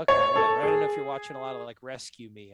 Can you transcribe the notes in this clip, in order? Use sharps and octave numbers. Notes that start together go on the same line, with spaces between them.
C#5
A4
G#4